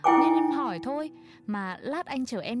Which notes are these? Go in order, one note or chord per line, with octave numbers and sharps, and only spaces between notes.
E4 G5 G#5 D6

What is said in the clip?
Nên em hỏi thôi. Mà lát anh chở em